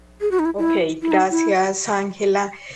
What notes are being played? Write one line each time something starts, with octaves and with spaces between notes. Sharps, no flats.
G#4
F#4
D#4
E4
E4
E4
D#4
E4